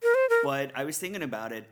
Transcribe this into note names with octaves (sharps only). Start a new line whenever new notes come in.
A#4
C5
A#4